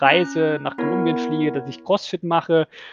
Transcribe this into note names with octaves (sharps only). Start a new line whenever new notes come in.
C#4 A#5 F#6
B3 E4 A#4 C#5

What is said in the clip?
reise, nach Kolumbien fliege, dass ich CrossFit mache